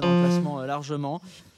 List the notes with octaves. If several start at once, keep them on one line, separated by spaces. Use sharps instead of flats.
F3